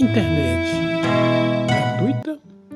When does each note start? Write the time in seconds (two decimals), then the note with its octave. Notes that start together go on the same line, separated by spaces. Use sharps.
0.02 A2 E4
0.23 F2 B3
0.72 E3 F3 C#4
1.03 B2 G#3
1.68 A#2 A#3 C#4 F#5 B5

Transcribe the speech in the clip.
Internet gratuita,